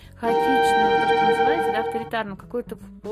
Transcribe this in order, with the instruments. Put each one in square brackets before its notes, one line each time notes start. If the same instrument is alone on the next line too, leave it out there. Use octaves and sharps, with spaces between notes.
[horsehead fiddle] A#4 G5